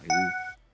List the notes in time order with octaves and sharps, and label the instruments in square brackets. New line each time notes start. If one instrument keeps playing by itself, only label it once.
[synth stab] F#5